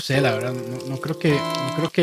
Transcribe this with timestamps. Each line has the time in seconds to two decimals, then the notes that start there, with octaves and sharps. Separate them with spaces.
0.14 D#3 F3 G#3 G4
1.28 E3 D4 E4 C6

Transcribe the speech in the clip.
sé, la verdad, no, no creo que, no creo que